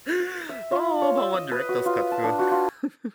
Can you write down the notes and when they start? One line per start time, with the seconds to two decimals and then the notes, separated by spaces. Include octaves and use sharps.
0.49 E5
0.72 F4
1.02 C#5
1.17 E6
1.34 D#5
1.52 B4
1.69 F#4
1.86 F4
2.12 A5
2.24 D4
2.39 F#4
2.51 F4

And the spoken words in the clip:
Oh, machen wir einen Director's Cut für.